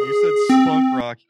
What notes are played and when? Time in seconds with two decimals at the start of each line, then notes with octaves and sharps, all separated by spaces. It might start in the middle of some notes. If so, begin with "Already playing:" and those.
Already playing: G#4
0.49 C4